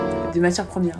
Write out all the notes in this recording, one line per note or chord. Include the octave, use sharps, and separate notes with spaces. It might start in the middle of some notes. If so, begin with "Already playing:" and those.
Already playing: D3 F#3 A#3 E4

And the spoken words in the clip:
des matières premières.